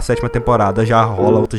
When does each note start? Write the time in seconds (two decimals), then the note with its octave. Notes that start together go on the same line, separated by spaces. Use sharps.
0.13 A#4
0.34 A4
0.55 A4 B4
0.76 A#4
0.96 A#4
1.18 F#3 A4
1.22 B2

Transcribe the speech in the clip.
sétima temporada já rola outra